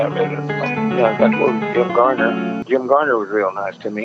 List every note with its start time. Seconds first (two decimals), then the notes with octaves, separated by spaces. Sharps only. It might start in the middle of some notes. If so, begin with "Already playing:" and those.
Already playing: D3 C#4
0.11 F#3 F#4
0.49 G#3 G#4
0.63 B3 B4
0.77 A3 A4
0.91 F#3 F#4
1.05 G#3 G#4
1.19 A3 A4
1.33 B3 B4
1.47 A3 A4
1.62 G#3 G#4
1.76 F#3 F#4
1.90 F4
2.04 D4
2.18 F#3 A3 C#4 F4
2.37 F4